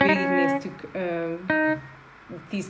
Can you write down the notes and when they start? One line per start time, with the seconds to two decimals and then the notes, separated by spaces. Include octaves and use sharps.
0.01 C#4
0.09 D#4
0.16 C#4
1.50 D#4